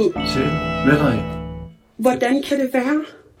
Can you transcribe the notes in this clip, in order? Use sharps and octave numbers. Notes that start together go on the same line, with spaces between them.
D1 E3 A3 D4 E5 C#7 F#7